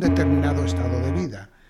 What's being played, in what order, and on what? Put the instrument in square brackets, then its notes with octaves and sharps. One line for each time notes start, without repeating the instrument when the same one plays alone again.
[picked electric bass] F2 C#4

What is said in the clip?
determinado estado de vida.